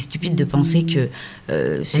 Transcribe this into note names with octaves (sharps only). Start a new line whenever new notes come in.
F3
E3